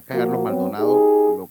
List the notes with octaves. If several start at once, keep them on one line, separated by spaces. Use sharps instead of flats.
F3 A#3 F#4
F#3 B3 C4
D#4 G4 G#4